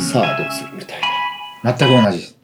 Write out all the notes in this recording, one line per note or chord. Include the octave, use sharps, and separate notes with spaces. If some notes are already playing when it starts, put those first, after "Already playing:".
Already playing: C#3 G#3 C#4
E5 G#5
G#5 B5
G#5 B5